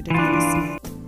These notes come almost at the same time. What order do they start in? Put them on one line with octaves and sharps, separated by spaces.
E3 F4 D4